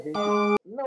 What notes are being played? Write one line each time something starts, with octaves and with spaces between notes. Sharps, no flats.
G#3 D6